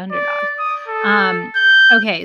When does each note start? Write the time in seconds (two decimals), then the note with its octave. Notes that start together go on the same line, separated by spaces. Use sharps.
0.12 D5
0.59 D#6
0.88 A4
1.56 G6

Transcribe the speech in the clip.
underdog. Um, okay,